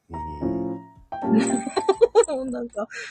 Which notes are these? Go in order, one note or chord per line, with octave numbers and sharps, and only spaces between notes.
A#5
A2 F3 C#4
G5
A#2 G3 A#3 C#4 A5
G5
A5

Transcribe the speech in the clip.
うん。なんか、